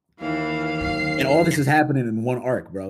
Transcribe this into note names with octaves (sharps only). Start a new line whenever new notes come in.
D#2 E3 F5
F#2 C7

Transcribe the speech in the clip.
And all this is happening in one arc, bro.